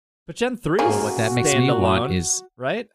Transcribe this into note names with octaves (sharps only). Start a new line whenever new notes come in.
C#3 A#3 F#4 G#5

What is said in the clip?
But Gen 3 is Well, what that makes me want is right?